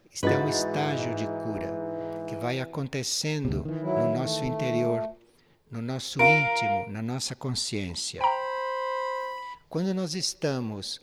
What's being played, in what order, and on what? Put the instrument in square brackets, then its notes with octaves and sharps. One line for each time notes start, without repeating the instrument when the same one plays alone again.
[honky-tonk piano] G#2 D#4 A6 [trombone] E3 [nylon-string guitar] F#4 B4
[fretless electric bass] D2 C3
D#3 E3
[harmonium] F#3 E4
A3
[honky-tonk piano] F4 A#4 [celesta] D7
[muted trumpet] C5 [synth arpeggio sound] G5 A#5 [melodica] B5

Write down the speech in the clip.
isto é um estágio de cura que vai acontecendo no nosso interior, no nosso íntimo, na nossa consciência. Quando nós estamos